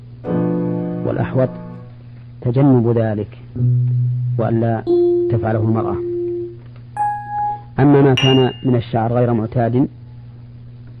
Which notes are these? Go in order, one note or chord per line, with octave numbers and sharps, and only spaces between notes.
B2 F3 A3 B3 D4
B2
F4
G#5
F7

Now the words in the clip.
والأحوط تجنب ذلك وألا تفعله المرأة. أما ما كان من الشعر غير معتاد